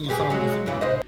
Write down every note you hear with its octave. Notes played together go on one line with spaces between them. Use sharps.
E3 G4 G#4
F#3 G#3
E2 C#3 E3
C3 C5 D#5